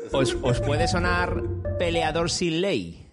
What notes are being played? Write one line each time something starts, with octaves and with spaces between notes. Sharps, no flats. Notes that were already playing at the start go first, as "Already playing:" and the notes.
Already playing: A#4
D#3
F4
D3
A#2 D5
A2
G2 F#5
G#2
G2
F#2
F2 A#4
G2
F#2 F4
F#2 D5
G2
F#5
A2
A2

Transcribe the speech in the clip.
¿Os, os puede sonar Peleador sin ley?